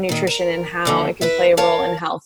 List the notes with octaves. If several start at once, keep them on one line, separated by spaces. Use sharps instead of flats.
A#2 D#3
A#4
D#2 D3 F3
E4 B4 E5
A#4 C#5 F5 A5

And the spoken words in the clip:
nutrition and how it can play a role in health